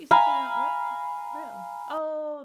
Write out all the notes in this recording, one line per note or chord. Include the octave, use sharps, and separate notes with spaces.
F5 G#5 A#5 B5